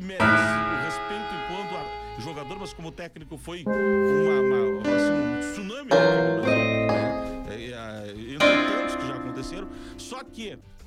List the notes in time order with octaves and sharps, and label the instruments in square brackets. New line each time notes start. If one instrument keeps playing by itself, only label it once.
[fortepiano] A2 D#3 [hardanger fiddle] G#4 [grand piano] E5 F6 F#6
[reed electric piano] G#3 [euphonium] G4 [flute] C5
[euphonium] B3 [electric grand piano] D4 B4
[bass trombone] E3 [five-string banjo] F#3 F4 A#4 [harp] G6
[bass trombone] A2 [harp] C4 C5 D#5
[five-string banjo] G#4
[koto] C4 D4 E4 F4 D5 D#5